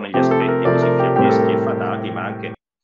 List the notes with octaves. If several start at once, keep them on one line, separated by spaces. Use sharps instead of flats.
C3 F3 A3 C4 G4
A4
A4
A#4
C3 F3 A3 C4 D5
A#4
G4
A2 G3 C4 G4
A#4
A4
A#4